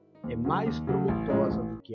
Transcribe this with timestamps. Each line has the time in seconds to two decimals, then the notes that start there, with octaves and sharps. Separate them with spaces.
0.24 D#2
0.45 C#3 F#3 A3
0.66 D#2
0.87 C#3 F#3 A3
1.08 A1
1.28 A2 F3 G#3 C#4
1.50 A1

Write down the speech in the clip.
é mais proveitosa do que